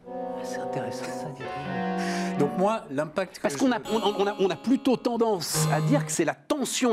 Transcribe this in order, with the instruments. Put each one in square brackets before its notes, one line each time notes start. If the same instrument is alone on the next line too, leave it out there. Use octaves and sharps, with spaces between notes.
[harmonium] C3 F#3 B3
[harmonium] F#4 C#5 [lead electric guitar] A4 C5
[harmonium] G2 F4 G5 [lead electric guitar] F#3
[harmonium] D#2 F#4 D5
[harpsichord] G#3 C#4
D#3 G#3 C5 D5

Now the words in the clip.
Ah, c'est intéressant ça, dis donc. Donc moi, l'impact... Parce qu'on a, on, a, on a plutôt tendance à dire que c'est la tension